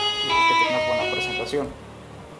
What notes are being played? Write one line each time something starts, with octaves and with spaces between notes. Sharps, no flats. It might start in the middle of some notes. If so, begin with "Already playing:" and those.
Already playing: G#4
E4
D#4
F#4